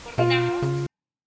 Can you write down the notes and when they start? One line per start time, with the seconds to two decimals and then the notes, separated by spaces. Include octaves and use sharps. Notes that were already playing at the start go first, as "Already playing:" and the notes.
0.18 B2 F4
0.62 C#3